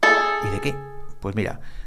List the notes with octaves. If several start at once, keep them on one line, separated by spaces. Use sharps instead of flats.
G#4 A4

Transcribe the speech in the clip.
¿Y de qué? Pues mira,